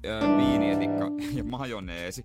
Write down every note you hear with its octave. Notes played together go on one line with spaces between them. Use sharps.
G#2 E3 G3 D4